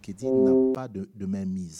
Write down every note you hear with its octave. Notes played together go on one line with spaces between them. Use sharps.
C3